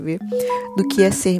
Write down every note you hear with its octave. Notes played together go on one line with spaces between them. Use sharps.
G#3
B4
B5
A#5
C#4
G#6